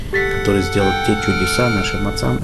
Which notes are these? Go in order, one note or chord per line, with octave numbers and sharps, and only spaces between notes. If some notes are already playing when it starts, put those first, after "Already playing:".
G4 A4 F#5 A6 B6
G5
F6 D7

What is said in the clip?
который сделал те чудеса нашим отцам